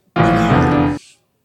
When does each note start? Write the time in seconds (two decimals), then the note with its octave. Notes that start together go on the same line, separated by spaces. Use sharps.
0.16 A#1 A2 E3 F4
0.49 F1 E2 D3 F3
0.72 D4